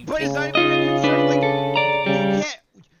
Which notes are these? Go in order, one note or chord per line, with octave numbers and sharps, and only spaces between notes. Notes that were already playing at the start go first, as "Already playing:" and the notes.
C#3
C#3 D#4 F4 D#5
D4 B4
A4
D5 A#5
C#3 G3